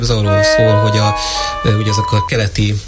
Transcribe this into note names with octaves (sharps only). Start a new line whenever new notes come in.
D#4 D#5
B4
G#5 C#6
D5
B5